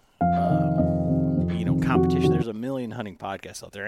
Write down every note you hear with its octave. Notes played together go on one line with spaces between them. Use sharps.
F2 F5
D#5
C3 D#3 F5
F2 D#5
C3 D#3
F2
C3 D#3
F2 F#4
C3 D#3 F#4